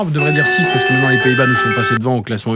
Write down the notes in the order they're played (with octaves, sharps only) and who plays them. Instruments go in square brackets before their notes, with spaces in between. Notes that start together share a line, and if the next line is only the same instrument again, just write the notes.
[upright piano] F#4 [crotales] E7
[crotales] A6
[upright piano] F#4
[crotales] A6
[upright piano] F#4
[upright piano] G4 [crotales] G7
[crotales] E7
A6
[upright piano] A4 [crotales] G6
[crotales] E6
[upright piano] G4 [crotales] E6
[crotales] C#7